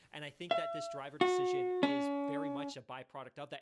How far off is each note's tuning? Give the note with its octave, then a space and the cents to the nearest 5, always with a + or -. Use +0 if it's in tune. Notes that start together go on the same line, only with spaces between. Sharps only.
E5 +35
F#4 -30
C#4 +35